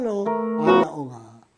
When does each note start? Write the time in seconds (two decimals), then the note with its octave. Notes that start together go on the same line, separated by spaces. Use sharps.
0.26 A3 A#4
0.67 C#3 B3 F#4